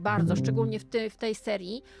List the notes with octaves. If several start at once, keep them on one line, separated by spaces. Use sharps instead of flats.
A2
E3
G2
C3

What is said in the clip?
bardzo, szczególnie w, ty, w tej serii,